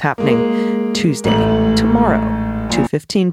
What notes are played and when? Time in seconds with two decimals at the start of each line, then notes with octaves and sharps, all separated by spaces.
0.18 G#3 A#3
1.24 A1 G#2 A3 F#7
2.70 A#1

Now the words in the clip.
happening Tuesday, tomorrow, 2:15